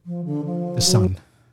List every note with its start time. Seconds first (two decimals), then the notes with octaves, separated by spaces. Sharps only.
0.06 F3
0.25 D3
0.45 F3
0.85 F#3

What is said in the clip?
the sun,